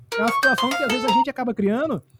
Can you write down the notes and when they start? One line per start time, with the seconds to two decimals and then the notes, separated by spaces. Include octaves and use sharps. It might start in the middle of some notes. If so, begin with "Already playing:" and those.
0.12 A#4
0.28 C#6
0.43 G6
0.58 C6
0.71 F5
0.90 A4
1.08 A#5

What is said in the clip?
É uma situação que às vezes a gente acaba criando